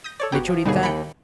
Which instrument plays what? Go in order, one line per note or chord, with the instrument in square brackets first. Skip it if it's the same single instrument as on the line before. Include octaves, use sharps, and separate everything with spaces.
[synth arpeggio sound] D#6 G6 A#6
[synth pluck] A4 C#5 D5
[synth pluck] G1 B3 G5 [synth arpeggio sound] F#4 G4 A#5
[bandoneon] F3
[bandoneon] D#2 [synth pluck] B2 D3 D#4 [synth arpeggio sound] G3 B3 G#4
[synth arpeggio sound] G5 F#6 [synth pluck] B5 C#7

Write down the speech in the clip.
De hecho, ahorita,